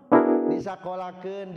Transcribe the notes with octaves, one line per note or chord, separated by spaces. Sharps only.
B3 D4 E4 F#4 G#4 A#4